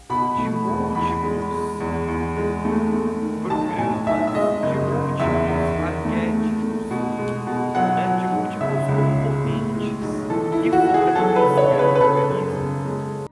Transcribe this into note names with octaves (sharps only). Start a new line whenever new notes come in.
B2 B5
A3
E2
E2 B5
G#3
G#3
E2
E2
G#3
A3
A3
D#3
B1 A5
A2 G#5
B1 E5
E5
G#3 D#5
F#1
F#1
E2 E5
E2
D#3
A3
A3
A3
B2
G#3
B2
F#3 F#5
F#3
G#2
C#3 E5
C#2
G#3
A2
G#3
B1
E3 A4
E4
E3
F#4
E3
G#4
F#3 A4
B4
C#3
C#5
C#3
B4
B4
C#3 A4
F#2
C#3
G#3